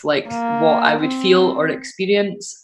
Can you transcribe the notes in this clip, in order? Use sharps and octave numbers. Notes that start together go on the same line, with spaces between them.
A#3
C4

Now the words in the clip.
like what i would feel or experience